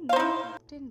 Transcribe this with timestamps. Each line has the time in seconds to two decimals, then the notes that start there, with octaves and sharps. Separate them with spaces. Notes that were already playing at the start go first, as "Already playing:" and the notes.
0.09 F5
0.13 C5
0.16 D#4
0.20 E4